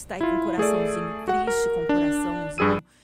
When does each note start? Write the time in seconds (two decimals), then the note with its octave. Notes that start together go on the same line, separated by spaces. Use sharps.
0.21 E4 F4
0.58 A3 G#4 A4 D5
1.28 F#4 F#5
1.47 A#4
1.89 D4
2.58 G2 G3 G#4 E6 D#7